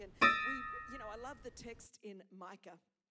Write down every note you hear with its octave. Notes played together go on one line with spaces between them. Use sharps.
D#6 E6 A6 A#6 D7 D#7